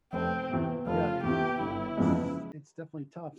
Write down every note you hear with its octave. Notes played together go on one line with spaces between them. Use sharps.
F1 C4
E2 C3
F1 F4
E2 C3 G4
G1 E4
F2 C#3 E3 G#3